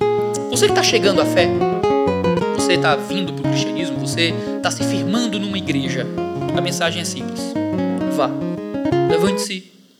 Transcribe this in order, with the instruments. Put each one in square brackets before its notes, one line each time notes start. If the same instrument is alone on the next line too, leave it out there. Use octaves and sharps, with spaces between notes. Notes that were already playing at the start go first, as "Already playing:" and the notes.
[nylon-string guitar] A#2 G#4
G#3
C#4
A#2
A#2 F#4
G#3
F4
C#4
D#4
A#2
F#2 F4
F3
F#4
G#3
G#4
C#4
F#2 B4
F3 B4
B4
G#3 A#4
C#4 G#4
C#3
G#3
C#4
C#3
C#3 D#4
G#3
C#4
C#3
A#2
G#3
C#4
A#2
A#2 C#4
G#3
C#4 D#4
A#2
F#2
C#3
F3
G#3
F#2 F4
C#3
F4
D#4
F3 F4
G#3
G#2
F#3
A#3
C#4
G#2 D#4
F#3
C#4
A#3
D#4
C#4
C#3
F3
G#3
C#4
D#4
C#3 F4
F3 G#4
G#3 B4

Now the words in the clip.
Você que está chegando à fé, você está vindo para o cristianismo, você está se firmando numa igreja. A mensagem é simples: vá, levante-se